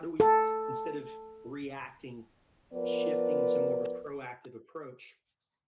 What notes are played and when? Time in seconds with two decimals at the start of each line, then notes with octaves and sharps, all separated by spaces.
0.20 A4
2.73 F3 B3 A#4 B4 D5